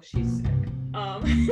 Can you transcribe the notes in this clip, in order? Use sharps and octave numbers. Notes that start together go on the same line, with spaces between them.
A#1 B2
G2 C3
C3
D2 A#3